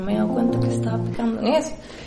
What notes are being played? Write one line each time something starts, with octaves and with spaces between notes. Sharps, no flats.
F3
C4
A#2
A#2
F3